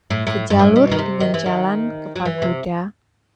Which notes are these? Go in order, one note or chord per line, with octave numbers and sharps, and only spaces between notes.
A2
A2
G2
A2
B2
D#3
C3
D#3
E3
D#3
F#3
E3
C3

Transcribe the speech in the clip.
sejalur dengan jalan ke pagoda,